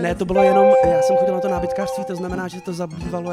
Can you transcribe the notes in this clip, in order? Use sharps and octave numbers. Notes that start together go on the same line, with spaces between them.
C5 G5